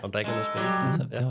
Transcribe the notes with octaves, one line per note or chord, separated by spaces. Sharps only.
G#3 D#4 A4
F#3 G3 G4